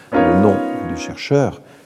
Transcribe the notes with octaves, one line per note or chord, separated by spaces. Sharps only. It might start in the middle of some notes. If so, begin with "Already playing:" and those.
B3 C#4 D#4 F4 A#4 C#5